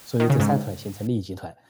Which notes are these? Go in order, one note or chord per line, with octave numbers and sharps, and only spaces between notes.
D#3
C#3
G#2